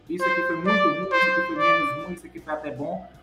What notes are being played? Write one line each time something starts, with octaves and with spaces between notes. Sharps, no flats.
C5
D5
C5
D5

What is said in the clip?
Isso aqui foi muito ruim, isso aqui foi menos ruim, isso aqui foi até bom.